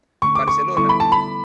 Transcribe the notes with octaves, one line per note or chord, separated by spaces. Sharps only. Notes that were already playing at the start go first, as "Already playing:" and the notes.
D3 A3 C#4 C#6
D6
C#6
D3 G3 B3 E4 A4 C#6
B5
A5
B5